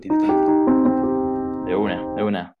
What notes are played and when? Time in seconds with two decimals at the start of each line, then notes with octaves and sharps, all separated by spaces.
0.10 D#4
0.29 G4
0.48 D#4
0.67 C4
0.85 C4
1.03 G4